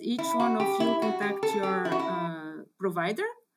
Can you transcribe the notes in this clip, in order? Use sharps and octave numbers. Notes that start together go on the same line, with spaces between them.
E4
F#4
G4
E4
F#4
G4
A4
G4
E4
F#4
E4